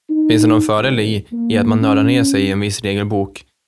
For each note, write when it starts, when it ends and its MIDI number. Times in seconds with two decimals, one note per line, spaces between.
0.10 0.65 63
0.77 1.13 32
1.32 1.77 58
1.81 2.52 61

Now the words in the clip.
Finns det någon fördel i, i att man nördar ner sig i en viss regelbok